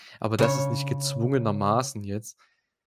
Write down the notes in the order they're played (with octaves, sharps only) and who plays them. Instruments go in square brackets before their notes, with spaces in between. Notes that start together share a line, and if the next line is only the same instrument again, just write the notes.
[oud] C#3 C#5